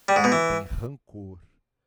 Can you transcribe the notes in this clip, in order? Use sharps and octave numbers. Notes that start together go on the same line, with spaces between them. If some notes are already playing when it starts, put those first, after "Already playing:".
G3
G#2
B2
E3